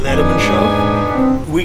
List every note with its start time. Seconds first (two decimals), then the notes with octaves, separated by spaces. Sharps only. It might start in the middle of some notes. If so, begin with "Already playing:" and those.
0.07 F2 B3 D4 D#4 G#5
0.39 G#2
1.15 C4